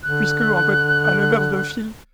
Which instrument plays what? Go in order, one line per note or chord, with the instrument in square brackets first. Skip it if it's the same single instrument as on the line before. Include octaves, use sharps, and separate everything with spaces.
[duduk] D3 [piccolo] F#6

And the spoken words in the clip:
puisque en fait, à l'inverse d'un fil,